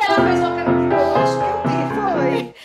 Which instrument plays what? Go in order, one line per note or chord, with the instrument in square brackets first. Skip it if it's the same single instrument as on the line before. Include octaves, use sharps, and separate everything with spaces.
[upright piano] E4 G4
F2 C3 F3
F4
F1
F2 C3 F3
E2 E4 G4
C3 E3 G#4 C5
E2
C3 E3
C#2
C#3 F3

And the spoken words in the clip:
Ela fez uma cara tipo, eu acho que eu tive. Foi.